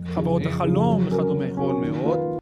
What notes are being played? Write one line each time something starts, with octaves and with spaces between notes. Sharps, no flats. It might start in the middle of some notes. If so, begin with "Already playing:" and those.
Already playing: F2
C#3 F3
F2
C#3 F3
F#3
C#4 F#4 A#4
F#3
C#4 F#4 A#4
D#3
A#3 F4 B4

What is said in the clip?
חברות וכדומה. החלום וכדומה. נכון מאוד.